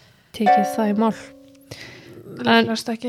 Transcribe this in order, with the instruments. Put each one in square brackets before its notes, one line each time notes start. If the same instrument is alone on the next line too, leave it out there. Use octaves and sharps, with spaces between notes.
[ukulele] C#4 C5 D5 F#5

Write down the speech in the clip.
tekið það í mál. En-.